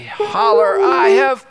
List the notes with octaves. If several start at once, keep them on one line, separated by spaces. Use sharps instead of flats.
G#4
G#4
A#4
G4
F4
G4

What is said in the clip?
holler, I have